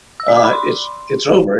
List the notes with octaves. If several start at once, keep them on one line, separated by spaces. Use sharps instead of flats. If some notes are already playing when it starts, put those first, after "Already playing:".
E6
D5
D6
B5
C6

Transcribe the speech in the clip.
uh, it's it's over.